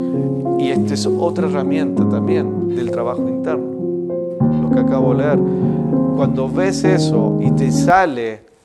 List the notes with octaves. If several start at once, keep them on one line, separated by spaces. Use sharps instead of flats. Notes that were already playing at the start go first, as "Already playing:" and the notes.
Already playing: F3 C4
C#3
F4
G#2
F#4
F#3
C#4
G#2
F#4
F3
C5
C4
F#4
F3
C5
D#2
C4
C#3
F#3
D#2
C4
D#2
C#4
D#3
G#3
D#2
C#4